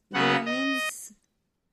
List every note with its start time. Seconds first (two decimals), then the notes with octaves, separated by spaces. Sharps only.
0.13 C#3 F#3 B3 F#5
0.46 D#5